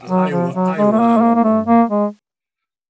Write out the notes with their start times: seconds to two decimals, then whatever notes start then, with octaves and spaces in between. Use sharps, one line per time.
0.09 F#3
0.31 F3
0.54 F#3
0.77 G#3
0.92 A3
1.00 A#3
1.17 A3
1.22 A#3
1.35 A#3
1.44 A3
1.67 A#3
1.90 G#3